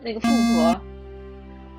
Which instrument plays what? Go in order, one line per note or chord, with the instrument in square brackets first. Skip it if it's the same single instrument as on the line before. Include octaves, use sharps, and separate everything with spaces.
[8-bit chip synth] A#3